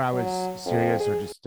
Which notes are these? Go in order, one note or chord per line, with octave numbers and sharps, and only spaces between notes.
F#3
F2
G#4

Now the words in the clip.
i was serious or just